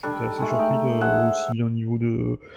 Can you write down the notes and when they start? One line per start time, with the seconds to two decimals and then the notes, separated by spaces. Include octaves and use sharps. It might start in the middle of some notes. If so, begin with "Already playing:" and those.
0.03 D#3 G3 D4 A4
0.38 D#3 G#3 A3
0.59 D#4 G5
1.01 G#4 C5 E5 F#5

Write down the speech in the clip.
J'étais assez surpris aussi bien au niveau de.